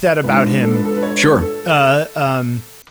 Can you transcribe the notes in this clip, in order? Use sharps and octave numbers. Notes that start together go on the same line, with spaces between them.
G#2 F3 B3 D4 B4
A4
B4
A4
B4
C#5
A4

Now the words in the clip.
that about him. Sure. Um,